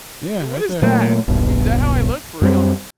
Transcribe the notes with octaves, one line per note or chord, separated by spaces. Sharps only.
A#2 F#3 A3 A#3
D#1 B1 G2 B2
F#2 G3 C4